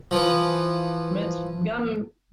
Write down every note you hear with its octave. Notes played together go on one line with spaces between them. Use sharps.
E3 F3